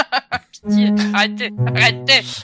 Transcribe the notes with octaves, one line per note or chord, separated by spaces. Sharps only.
G#3
B2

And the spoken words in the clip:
Pitié, arrêtez, arrêtez.